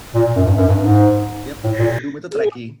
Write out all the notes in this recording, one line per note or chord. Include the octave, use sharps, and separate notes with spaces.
A#2
F#2
G2
F#2
G2
G#2
A2
A#2